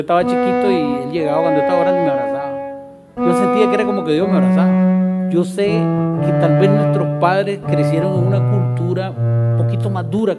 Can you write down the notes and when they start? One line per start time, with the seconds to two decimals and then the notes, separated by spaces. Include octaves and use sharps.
0.23 B3
1.21 C#4
3.19 B3
4.18 F#3
5.66 E3
6.16 D3
7.64 D3
8.13 B2
9.13 A#2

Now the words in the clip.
estaba chiquito y él llegaba cuando estaba orando y me abrazaba. Yo sentía que era como que Dios me abrazaba. Yo sé que tal vez nuestros padres crecieron en una cultura un poquito más dura